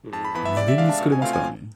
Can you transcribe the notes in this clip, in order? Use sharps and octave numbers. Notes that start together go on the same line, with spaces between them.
F2 A5
B5
E3 B3 B5
E5
C3 D5
E5
G#3 D4 F5
A5
B2
G#5
A3 C4 F4 F5
G#5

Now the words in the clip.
うん無限に作れますからね。